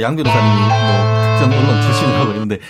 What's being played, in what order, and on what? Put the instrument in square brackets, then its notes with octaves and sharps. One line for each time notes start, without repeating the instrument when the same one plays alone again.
[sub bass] A2 [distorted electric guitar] A3 [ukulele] B4 E5 A#5
[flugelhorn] A3 [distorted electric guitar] C5 [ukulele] E5 G5
[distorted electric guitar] D3
[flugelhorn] C#5